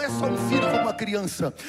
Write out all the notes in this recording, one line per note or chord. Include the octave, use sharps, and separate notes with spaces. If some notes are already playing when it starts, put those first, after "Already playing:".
Already playing: A#4
A#2
G3
A#2
F3 C5
E5
D4
F5